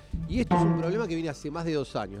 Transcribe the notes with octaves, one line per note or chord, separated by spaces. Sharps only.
E3
E3
D3
F3
E3